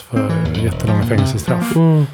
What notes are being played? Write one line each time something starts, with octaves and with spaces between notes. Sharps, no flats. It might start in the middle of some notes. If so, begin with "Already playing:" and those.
C4
E3
D#2
F2
E1
F3
A#2
C3
D2
F3
A#3